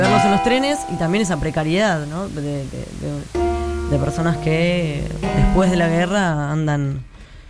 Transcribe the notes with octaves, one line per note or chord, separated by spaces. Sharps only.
E4 G4 B4 F5
D2 A#3 F4
D#3
G3 G#3 B3 D#4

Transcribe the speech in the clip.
verlos en los trenes y también esa precariedad, ¿no? De, de- de- de personas que después de la guerra andan